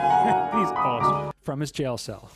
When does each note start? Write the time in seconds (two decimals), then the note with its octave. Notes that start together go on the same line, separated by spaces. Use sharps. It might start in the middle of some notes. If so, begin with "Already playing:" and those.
Already playing: D2 D3 F#3 F5 G#5
0.10 F#5 A#5
0.28 F#5 A#5
0.52 A#5 D6
0.76 B5 D#6
1.00 D2 D3 G#3 A#5 D6